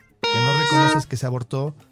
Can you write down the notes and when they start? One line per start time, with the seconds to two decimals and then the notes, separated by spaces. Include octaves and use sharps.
0.24 A#4
0.70 D#4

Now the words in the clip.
que no reconoces que se abortó